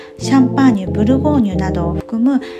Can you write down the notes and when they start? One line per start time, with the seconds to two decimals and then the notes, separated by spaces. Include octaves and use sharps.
0.21 A#2 F3 A3
0.87 F2 C#3 E3 G#3
1.52 D#2 D#3 G3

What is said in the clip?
シャンパーニュブルゴーニュなどを含む